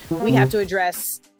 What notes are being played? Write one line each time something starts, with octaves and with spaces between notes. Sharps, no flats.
E3
A#3
C3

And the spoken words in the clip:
we have to address